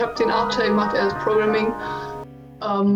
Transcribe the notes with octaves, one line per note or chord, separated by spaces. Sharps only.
D#5
G#2 D#3 G#3 B3 A#4 D5
B4 D#5
G#4 B4
A#4 D5
D#4 F#4
D4 F4
D#4
D#4
G#2 D#3 G#3 D4 F4
D#4 F#4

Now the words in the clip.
habe den Art-Teil gemacht, er ist Programming. Ähm,